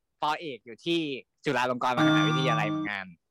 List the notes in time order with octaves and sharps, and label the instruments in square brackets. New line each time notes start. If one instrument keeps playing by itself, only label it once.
[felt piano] D#3 [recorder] D6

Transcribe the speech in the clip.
ปอเอกอยู่ที่จุฬาลงกรณ์มหาวิทยาลัยเหมือนกัน